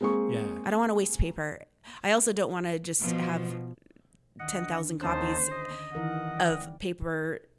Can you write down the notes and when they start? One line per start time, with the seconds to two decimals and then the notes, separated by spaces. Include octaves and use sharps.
0.01 G#3 A#3 C4 G#4 C#6
3.02 B2 F3
4.39 D2 D3 D#3 D#5 F#5
5.03 D#2 C#4 D#4 C5 A5
5.51 D#5
5.95 D#3 E3 A#4 F#5
6.34 G3 D5